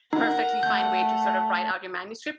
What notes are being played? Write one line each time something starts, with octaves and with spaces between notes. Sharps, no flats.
D#4 A#4 F#5
A3 G6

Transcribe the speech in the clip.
perfectly fine way to sort of write out your manuscript.